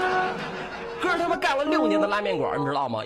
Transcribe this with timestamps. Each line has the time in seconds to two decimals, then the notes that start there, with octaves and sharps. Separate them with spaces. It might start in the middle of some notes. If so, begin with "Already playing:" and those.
Already playing: F#4
0.22 A#4 D5
0.51 F#4
0.79 A#4 D5
1.08 F#4 G4
1.27 F#4
1.37 B4 D#5 G#5
1.66 D#4 F#4
1.95 B4 D#5 G#5
2.24 A#4
2.53 D5 G5 B5 D6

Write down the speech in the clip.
哥他妈干了六年的拉面馆，你知道吗？